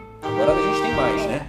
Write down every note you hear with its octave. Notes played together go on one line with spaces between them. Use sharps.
D#3 G4